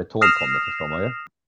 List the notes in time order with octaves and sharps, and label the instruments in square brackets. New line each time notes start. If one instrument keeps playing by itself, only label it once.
[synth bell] D#6 F6 A#6 C7 E7 F7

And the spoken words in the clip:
ett tåg kommer förstår man ju.